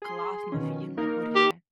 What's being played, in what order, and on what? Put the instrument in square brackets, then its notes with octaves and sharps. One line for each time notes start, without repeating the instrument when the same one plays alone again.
[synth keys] G#4 C6
B2 D#3 C#4
A#3 D#4 A#4
[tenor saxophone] G4